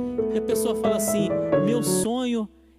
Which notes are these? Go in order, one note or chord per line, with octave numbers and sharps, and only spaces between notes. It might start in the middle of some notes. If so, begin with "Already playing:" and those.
Already playing: B3
A3
A3
G#3 E5
E5
E3
D5
D3 C#5
F#3